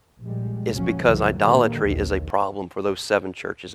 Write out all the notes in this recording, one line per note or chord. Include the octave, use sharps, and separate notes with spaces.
A#1 G3 G#3
F1 C#2 A#2 F3 F#3 C#4
F#1 C2 F#2 C#3 E3 F#3
A#2 D3 D#3 G3 A#3
A#1 D#2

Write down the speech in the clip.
is because idolatry is a problem for those seven churches.